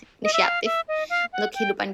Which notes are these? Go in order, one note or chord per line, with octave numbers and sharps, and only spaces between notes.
D#5
E5
F5
E5
D#5
F5
F#5
G5